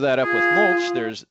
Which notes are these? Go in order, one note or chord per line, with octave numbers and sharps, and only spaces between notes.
F4 G#4